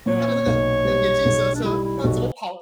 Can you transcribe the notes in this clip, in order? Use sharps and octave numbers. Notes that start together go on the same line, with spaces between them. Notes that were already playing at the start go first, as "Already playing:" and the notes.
A#2 C#5
B1
G3
B1
D4
G3 E4
E4
B1 F#4